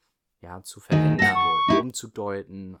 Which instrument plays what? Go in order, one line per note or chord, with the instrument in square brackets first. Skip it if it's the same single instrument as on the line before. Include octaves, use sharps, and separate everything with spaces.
[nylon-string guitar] D2 D#3 G#4
[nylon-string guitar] A4 F#5 [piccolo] A#6
[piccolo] C#6
[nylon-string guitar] D#4 E4 G4